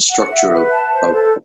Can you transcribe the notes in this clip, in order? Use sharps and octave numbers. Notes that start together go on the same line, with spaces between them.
F#5
E5
B4
A5
C5
A4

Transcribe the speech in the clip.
structure of, of a